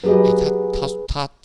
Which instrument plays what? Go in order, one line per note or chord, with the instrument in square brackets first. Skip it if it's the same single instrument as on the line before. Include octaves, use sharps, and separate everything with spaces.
[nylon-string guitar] F#3 G4 D#5 [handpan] G#4 B4